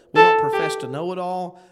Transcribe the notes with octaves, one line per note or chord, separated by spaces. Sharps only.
A4
G4